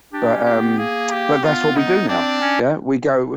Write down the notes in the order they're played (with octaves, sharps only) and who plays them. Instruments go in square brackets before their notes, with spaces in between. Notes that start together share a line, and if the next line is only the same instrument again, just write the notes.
[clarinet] D4 [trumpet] G4
[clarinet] C#4
[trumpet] G4
[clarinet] A#3
B3
[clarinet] A#3 [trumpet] G#4
[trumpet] G4
[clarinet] B3 [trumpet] F4
[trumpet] D#4
[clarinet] C4 [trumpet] D4
[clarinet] C#4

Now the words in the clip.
But um, but that's what we do now. Yeah, we go.